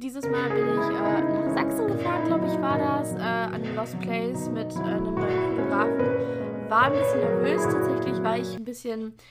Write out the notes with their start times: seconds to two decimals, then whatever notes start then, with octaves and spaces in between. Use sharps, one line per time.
0.23 C#3 A#4
0.50 G#4
0.63 E3 G#3
0.77 E4
0.98 E4
1.05 C#3 D#4
1.46 E3 G#3 C#4
1.87 A#2
2.06 D#4
2.15 E4
2.29 F#3
2.42 D#4
2.70 A#2 D#4
3.11 F#3
3.52 B2
3.93 F#3
4.34 B2 D#4
4.76 F#3 E4
5.16 A#2 F#4
5.37 E4
5.58 G#3 C#4
5.78 A#4
5.99 A#2 B4
6.40 G#3
6.81 A#2 C#5
7.02 B4
7.13 G#4
7.23 F#3 A#4
7.44 G#4
7.58 E4
7.64 A#2 F#4
8.05 F#3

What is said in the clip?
Dieses Mal bin ich äh, nach Sachsen gefahren, glaube ich, war das, äh, an einem Lost Place mit äh, einem neuen Fotografen. War ein bisschen nervös tatsächlich, weil ich ein bisschen,